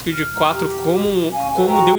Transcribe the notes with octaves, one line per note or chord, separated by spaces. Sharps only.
F6
A#5 F6
G4
C#4 F5 G#5
A4 B4 C5
F4 F#4 G5 A#5